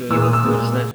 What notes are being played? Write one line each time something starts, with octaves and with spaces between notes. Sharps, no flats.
A#2 G#3 E6
D#6
E6
A#2 G#3